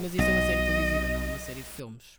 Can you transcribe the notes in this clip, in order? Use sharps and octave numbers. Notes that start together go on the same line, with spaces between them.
B1 D#5